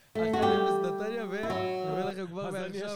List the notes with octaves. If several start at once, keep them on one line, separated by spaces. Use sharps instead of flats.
A3
F#4
G3 G4
E4
F#3 F#4